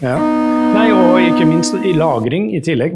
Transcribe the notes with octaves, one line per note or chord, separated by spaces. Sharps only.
B3 D#4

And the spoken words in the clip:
Ja. Nei, og ikke minst i lagring i tillegg.